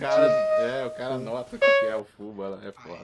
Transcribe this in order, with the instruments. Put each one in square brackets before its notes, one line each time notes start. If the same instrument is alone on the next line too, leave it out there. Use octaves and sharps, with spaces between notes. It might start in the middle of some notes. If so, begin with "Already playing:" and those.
[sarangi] D#5
C#5